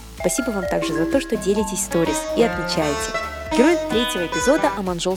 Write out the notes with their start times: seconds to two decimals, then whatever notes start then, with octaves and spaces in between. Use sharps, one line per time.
0.20 E5
0.38 F6
0.63 D5
0.82 E4
0.95 G#6
1.35 G3
1.56 A5
1.91 C#4
2.06 D#4
2.40 F3
2.82 A3
3.14 E5
3.51 D#4
3.90 B3
4.32 B4
4.58 G3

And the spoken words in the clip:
Спасибо вам также за то, что делитесь сторис и отмечаете. Герой третьего эпизода Аманжол